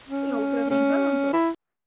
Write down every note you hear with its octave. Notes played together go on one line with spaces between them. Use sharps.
C#4
C#4
E4